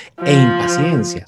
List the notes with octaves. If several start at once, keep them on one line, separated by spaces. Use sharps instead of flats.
F3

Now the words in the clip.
e impaciencia.